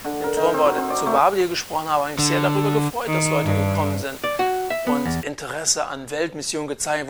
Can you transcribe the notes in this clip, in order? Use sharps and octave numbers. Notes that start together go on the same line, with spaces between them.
D3
A#4
D#4
C4
F#4
C4
D5
A3
D3
D#3
G2
D5
F#4
E5
B3
E2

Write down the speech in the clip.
den Turmbau zu Babel gesprochen habe, habe ich mich sehr darüber gefreut, dass Leute gekommen sind und Interesse an Weltmissionen gezeigt.